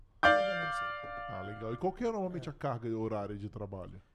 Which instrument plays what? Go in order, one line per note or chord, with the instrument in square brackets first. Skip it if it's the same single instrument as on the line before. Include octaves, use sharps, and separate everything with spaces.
[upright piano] D5 F5 D6 G6